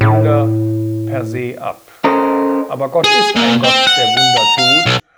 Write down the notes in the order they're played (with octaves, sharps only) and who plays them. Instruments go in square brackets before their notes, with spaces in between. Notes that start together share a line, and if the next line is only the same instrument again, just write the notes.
[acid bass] A2
[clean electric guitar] C#4 A4 A#4 C5 D#5
[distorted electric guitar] G#4
A#2
C4
F#5
F#5
A#5
F5
B1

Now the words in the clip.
Wunder per se ab. Aber Gott ist ein Gott, der Wunder tut